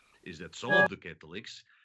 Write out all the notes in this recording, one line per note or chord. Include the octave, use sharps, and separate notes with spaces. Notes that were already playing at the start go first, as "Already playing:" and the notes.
F#3 G3 D5 G#5